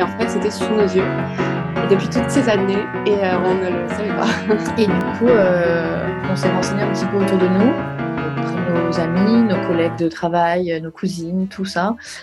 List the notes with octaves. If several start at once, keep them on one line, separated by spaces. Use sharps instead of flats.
G2
F#3 A#3 C#4
G2
F#3 A#3 C#4
F#2
C#3 F#3 B3 E4
F#2
C#3 F#3 B3 E4
E2
C#3 F#3 A#3 C#4
E2
C#3 F#3 A#3 C#4
B2
F#3 B3
B2
F#3 B3
G2
D3 A#3
G2
D3 A#3
F#2
E3 A#3
F#2
E3 A#3
G2
D3 F#3 B3 E4
G2
D3 F#3 B3 E4
E2
B2 F#3
E2
B2 F#3
C#3
F#3 A#3 C#4 E4
C#3
F#3 A#3 C#4 E4
A#2
G3 C#4 E4
A#2
G3 C#4 E4
C#3
E3 A#3
C#3
E3 A#3
B2
F#3 B3 D4
B2
F#3 B3 D4
A#2
G3 C#4 E4
A#2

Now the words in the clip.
Et en fait, c'était sous nos yeux. Et depuis toutes ces années, et euh, ouais. on ne le savait pas. et du coup, euh, on s'est renseigné un petit peu autour de nous, auprès de nos amis, nos collègues de travail, nos cousines, tout ça.